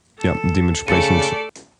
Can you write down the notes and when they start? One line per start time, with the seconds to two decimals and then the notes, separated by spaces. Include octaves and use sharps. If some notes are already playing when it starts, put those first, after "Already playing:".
0.18 A4
0.87 C#3 A3 A4 D5 A6 C#7 D#7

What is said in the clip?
ja, dementsprechend